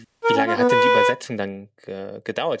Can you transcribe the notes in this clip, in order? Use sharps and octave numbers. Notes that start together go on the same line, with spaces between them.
A#4
C#4
F4
B3
B4